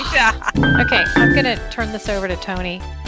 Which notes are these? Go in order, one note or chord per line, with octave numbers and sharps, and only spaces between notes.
F1 E2 C#3
G6
F#6
G6
G#6
D2 C#3 F3 A6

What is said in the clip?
Chase Yeah. Okay, I'm going to turn this over to Tony.